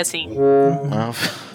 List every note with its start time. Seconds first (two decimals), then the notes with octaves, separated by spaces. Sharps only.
0.21 F2
0.27 A2
0.34 C#3